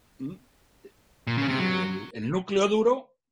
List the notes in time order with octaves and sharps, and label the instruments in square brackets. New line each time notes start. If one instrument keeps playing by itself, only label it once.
[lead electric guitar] A#2
C#3
C3
F#3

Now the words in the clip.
mm, el núcleo duro